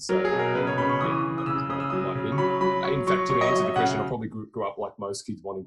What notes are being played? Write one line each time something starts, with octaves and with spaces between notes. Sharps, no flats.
F#3 A#4
G#4
B2
A#4
C#3 B4
C#5
C#3 B5
C#6
E3 D#6
E3
D#6
C#3 E6
C#3 D#6
E6
F#3 D#6
C#3
C#6
F#3 B5
F#3 B5
F#3 C#6
F#3 C#6
F#3 C#6
D#5
F#3 D#5
E5
C#3 F#5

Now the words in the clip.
So um, yeah, that was my my thing. In fact, to answer the question, I probably grew, grew up like most kids wanting